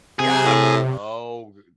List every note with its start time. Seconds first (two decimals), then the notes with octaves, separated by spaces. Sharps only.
0.20 C3 G#4
0.45 A2